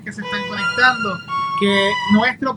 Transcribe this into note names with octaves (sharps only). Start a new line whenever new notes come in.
B4
F6
C#6
B5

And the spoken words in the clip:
que se están conectando que nuestro